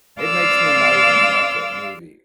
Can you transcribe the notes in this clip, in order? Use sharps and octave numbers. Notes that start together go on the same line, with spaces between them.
D5 F5 C6 D6 E6 F6